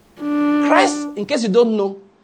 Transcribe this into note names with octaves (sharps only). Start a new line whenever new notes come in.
D4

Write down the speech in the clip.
Christ, in case you don't know,